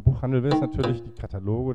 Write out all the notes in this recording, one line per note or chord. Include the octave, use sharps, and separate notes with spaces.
D#3
A#2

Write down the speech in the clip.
Buchhandel will es natürlich, die Kataloge,